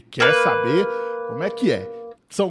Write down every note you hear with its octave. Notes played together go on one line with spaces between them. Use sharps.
A#3 B4